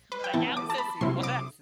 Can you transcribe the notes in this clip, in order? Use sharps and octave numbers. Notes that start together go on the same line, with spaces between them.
B4
G5
E3 B3 E4 A5
D6
A5
B5
C3 F#3 C4 E4 C6
D6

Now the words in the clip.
o sea, ya, o sea,